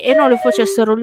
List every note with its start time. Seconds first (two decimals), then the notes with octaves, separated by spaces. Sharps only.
0.09 D#5
0.20 E5
0.30 F#5
0.41 D#5
0.52 G4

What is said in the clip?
e non lo facessero gli